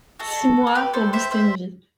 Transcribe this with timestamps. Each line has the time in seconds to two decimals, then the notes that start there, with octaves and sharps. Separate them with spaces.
0.19 F#4 A4
0.67 A4
0.75 G4 B4
0.94 A4 C5
1.13 C5 E5
1.31 C5 E5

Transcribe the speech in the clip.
6 mois pour booster une vie.